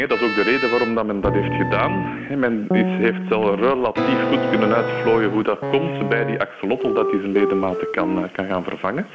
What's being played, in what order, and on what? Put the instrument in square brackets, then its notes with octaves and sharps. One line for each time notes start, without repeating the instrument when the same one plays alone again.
[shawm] A4
[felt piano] E1 B4 [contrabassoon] A#1 [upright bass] B2 [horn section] A5
[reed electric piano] F#3
[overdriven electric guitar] B2 A3 [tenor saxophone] B3 [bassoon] C4 [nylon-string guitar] E4
[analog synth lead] C#3
[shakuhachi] G4
G4
A4
D#4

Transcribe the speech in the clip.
Hè. Dat is ook de reden waarom dat men dat heeft gedaan. Men is, heeft zelf relatief goed kunnen uitvlooien hoe dat komt bij die axolotl dat die zijn ledematen kan, eh, kan gaan vervangen.